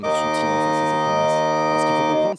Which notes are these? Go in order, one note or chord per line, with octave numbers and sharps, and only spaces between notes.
D#2 D#3 D#5 D6